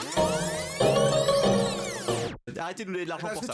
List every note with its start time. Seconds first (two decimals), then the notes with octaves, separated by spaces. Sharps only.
0.17 F2 D#3 A#4
0.80 C#2 C3 D#3 C5
0.96 C#5
1.12 D#5
1.28 C#5
1.43 C2 A#2 C5
2.08 A#2